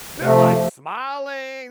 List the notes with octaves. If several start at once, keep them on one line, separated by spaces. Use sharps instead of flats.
C3 F3 A3